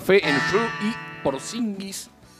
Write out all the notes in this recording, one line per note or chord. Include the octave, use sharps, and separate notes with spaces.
D3 E3 B3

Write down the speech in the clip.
fe en Shrew y Porzingis.